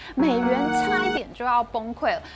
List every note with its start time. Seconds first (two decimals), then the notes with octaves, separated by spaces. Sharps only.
0.19 F#3 F#5
0.42 A#3
0.65 D#3
0.87 G#3